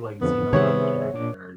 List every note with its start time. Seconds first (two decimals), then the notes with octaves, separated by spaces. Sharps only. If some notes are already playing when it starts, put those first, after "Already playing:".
0.21 F2 D3 F3 B3
0.53 C3 D#3 G3 G#4 C5 C#5 E5 F#5
1.14 A#2 D4 D6